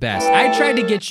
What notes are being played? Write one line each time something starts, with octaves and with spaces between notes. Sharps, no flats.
G3 A3 C#4 E4 A4 B4 G5
C#4 G#4 A#4